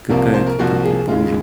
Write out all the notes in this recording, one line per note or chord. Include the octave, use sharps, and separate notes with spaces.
C2 C3 F3 A#3 A#4
C5
A#4
C2 C3 F3 A#3 F#4
G#4
D#2 C#3 G#3 F4